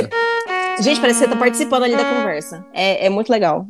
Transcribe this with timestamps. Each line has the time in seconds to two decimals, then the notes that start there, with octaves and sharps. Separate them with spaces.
0.13 A#4
0.48 F#4
0.85 A#3
1.93 C#4